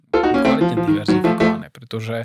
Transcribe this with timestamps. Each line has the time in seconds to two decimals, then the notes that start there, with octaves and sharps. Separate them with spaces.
0.13 F4 A4
0.23 D#4 F#4
0.34 A#3 C#4
0.45 A3 C4
0.61 F3
0.77 F3
0.87 D#3
1.08 D#3 F#3
1.24 F3 A3
1.40 F3 A3